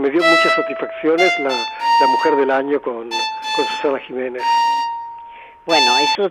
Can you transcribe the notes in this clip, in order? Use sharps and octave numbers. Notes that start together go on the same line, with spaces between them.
E5
F5
A5
A#5
A5
A5
A#5
A5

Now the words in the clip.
me dio muchas satisfacciones la, la mujer del año con, con Susana Jiménez bueno eso